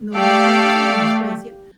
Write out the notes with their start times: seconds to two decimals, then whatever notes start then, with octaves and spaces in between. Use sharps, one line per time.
0.15 A3 G4 A4 D5 F5 G5